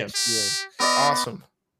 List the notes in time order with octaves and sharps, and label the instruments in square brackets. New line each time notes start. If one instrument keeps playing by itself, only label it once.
[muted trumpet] G4
[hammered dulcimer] B3 D5 D#5 [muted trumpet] A#4